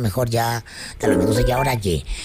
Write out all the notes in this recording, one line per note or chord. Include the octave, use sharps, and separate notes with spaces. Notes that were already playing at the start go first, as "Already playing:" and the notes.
C4 C#4 D#4 G#4 A4
B4 C5 G6
A5 D7